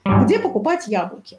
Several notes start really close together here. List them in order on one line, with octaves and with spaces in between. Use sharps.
G3 F#3 G#2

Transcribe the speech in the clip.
где покупать яблоки.